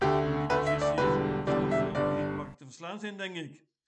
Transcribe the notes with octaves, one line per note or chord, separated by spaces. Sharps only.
D2 D3 A3 G4
D2 D3 A3 B4
E5
D5
E1 E2 D3 G3 B4
E1 E2 D3 G3 D5
E5
G1 G2 D3 G3 D5